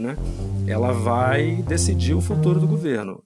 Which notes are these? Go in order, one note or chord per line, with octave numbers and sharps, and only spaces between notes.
F1
G2
A#2
F2
D#3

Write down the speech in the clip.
né? Ela vai decidir o futuro do governo.